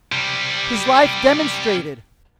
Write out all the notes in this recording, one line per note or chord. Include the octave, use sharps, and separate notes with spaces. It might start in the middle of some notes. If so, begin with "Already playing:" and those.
C3 G3